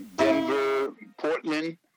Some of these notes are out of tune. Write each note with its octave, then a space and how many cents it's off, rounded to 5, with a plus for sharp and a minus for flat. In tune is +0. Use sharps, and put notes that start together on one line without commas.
E4 -25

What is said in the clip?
Denver, Portland